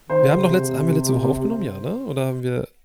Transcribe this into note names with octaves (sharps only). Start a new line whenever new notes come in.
D#3 C5
D3
C#3
C3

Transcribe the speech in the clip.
wir haben doch letzte, haben wir letzte Woche aufgenommen, ja, ne? Oder haben wir,